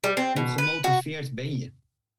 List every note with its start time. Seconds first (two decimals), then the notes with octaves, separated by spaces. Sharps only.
0.04 G3
0.17 C4
0.36 B2
0.58 B4
0.84 F#4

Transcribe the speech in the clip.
Hoe gemotiveerd ben je?